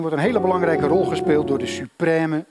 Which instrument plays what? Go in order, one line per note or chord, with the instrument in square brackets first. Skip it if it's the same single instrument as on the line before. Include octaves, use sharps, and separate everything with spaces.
[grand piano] F#2 D#3 G#3 C4 G4
F#4
F#4
G#4
F2 C3 D#3 G3 C4 F#4
F4
F#2 D#3 F#3 A3 C#4 F4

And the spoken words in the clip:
Wordt een hele belangrijke rol gespeeld door de supreme